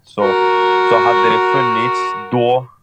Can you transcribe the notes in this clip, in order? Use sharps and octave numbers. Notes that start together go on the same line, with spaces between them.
F#4 A#4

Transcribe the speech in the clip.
Så, så hade det funnits då